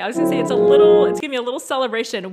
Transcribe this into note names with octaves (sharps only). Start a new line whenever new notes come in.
D3 F#3 C4 E4
A#1 F#3 G#3 F4 G#4